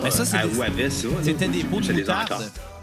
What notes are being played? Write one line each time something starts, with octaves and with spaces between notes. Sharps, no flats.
A2 F3 A3
G2
D1 F2 F#3 C#4
D3 E3 F#3
A1 C4 C#4
G1 F3 B3 C#4